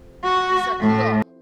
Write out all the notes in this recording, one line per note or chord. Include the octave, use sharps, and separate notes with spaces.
F#4
A2